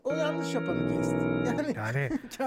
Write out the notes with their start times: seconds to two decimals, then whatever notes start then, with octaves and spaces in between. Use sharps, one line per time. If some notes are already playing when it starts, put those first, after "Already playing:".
0.10 E3 C#4 A#4
0.69 B1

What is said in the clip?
O yanlış yapanı kesti. Yani, Yani